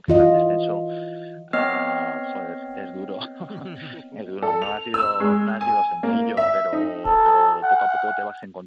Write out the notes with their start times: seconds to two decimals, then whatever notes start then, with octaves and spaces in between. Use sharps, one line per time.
0.08 E3 F4 D#5
1.53 B3 C4 C#5 D#5 F6 C7
4.42 A4
4.62 F7
4.94 E6
5.20 G#3
5.61 G#5
6.03 A#3
6.37 E5
6.73 D#4
7.05 A4
7.63 F#5